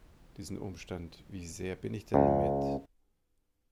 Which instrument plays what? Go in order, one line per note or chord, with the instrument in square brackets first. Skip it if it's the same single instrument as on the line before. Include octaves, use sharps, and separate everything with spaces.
[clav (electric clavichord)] C#2